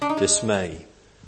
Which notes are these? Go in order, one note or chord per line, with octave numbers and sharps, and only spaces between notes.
D4
D#4
G#3